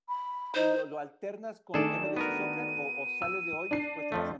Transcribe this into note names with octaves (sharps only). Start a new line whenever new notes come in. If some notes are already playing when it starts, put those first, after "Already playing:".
B5
D#4 C5
D#3 A3 D4 G#4 A4 D5 E7
B3 F#4 A#4 D#7
E6
D4 C7
F2 F3 A3